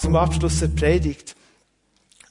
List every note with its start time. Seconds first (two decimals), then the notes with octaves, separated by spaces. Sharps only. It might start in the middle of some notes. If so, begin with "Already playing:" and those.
0.03 D2 D#3 E3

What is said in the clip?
zum Abschluss der Predigt.